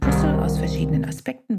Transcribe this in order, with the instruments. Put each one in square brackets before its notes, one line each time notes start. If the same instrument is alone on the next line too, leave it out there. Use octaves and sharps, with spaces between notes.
[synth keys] C2 D#3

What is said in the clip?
Puzzle aus verschiedenen Aspekten